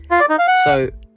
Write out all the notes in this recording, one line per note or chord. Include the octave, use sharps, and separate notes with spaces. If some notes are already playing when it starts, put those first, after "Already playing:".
F4
D5
D#4
F5
F#5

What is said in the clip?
So